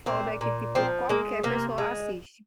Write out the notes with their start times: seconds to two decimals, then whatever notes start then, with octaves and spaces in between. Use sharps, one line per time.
0.06 A#2 C4
0.41 A#2
0.75 F3 C4
1.09 G#3 A#3
1.43 C3 A#3
1.78 G#3